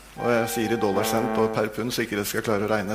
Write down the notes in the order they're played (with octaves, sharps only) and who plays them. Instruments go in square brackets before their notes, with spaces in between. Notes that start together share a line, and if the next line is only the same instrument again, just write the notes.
[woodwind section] F#4 A#4 G5
[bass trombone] A2 [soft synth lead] A3